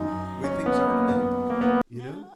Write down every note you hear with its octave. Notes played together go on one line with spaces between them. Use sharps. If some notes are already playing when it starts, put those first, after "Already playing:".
Already playing: F#2 D#3 D#4
C#4
B3
A#3
F#2 D#3 B3
A#3
B3